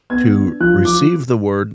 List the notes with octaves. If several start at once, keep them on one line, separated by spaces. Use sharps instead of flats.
B3 G#6
D4
F3 F#6
F3 D6